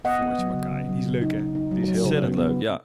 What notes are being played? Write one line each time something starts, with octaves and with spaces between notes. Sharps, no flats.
B3 D#5 F#5
B3
F#3
C#3
C#3
F#3
C#3
D#4
D#4
D#4
F#3
F#3
C#3
B3
B3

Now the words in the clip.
Floortje Makai, die is leuk hè? Die is heel Ontzettend leuk. leuk, ja.